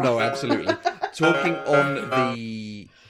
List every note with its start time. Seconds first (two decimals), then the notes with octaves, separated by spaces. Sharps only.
0.18 C#3
1.23 D#3
1.34 C#3
1.73 C#3
2.11 C3